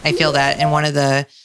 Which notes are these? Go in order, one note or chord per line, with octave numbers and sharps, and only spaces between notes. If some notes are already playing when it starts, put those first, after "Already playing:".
F4
B4
C#5
F5
F5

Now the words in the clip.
I feel that. And one of the